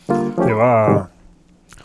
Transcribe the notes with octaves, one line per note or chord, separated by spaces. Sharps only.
D3 G3 A#3 F4
F3 A3 C#4 G4
B5
A2 C3 D#3 G3 G#3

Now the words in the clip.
Det var...